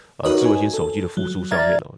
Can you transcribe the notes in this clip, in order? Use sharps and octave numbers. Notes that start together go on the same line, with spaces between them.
D#4 F#4 A#4 B4 C#5 D#5
G#5
A4
F#3
D5 E5 A#5 F6 G#6 A6